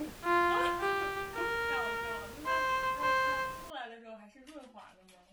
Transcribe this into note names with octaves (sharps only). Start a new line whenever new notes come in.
F4
G4
A#4
C5
C5